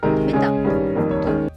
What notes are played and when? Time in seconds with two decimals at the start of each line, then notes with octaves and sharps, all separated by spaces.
0.03 C3 D#3 G#3 A#4
0.33 C#3 G#3 C#4 G#4
0.64 G2 D#3 G3 C#4
0.96 F2 D#3 G3 A#3
1.11 C#5
1.27 D#3 G#3 C#4